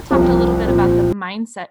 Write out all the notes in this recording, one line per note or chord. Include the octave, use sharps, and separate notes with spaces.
C2 C3 F3
A#2 F3 C4